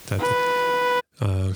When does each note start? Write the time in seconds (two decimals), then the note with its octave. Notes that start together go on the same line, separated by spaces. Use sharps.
0.20 B4